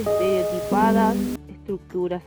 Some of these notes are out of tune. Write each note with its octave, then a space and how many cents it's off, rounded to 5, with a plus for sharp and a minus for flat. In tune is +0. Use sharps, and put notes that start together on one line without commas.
G#4 +0 D#5 +0
G3 +30 B3 +0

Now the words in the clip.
estereotipadas estructuras